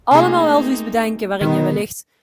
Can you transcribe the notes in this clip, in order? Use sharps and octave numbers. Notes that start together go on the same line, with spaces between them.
C3 A3 A#3 D#4 G#4
B2 D3 D#3 B3 D#4